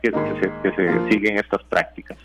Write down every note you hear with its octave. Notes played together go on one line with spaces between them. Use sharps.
G#2 D#3 A#3 D#4
F3 A#3 F4